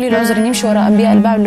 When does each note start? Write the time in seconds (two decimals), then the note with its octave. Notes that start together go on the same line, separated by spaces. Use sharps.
0.10 A#3
0.52 G#3
0.92 G#3